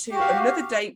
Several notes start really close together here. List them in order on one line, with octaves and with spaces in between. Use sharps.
G4 F#4 F5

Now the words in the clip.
to another date